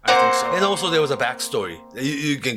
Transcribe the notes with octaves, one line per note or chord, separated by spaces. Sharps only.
A#3 C4 C5 F#5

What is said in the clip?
I think so. And also, there was a backstory. You, you can